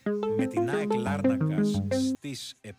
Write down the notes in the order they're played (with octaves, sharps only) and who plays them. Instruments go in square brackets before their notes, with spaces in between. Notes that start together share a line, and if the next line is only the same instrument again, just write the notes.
[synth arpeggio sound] G#3
A4
C4
F4
G#3
A4
G2
C4
D#3
G#3
G2
C4